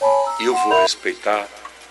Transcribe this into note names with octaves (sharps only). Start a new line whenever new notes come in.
C#5 G#5 A5 B5
A#5 E6
F#5 C6 E7
A#4 D5 E5 B5 G6 F7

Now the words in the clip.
Eu vou respeitar